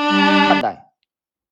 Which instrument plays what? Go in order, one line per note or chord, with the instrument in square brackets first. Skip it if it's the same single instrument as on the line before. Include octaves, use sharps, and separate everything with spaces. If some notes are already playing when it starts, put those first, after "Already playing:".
Already playing: [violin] D4
[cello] G3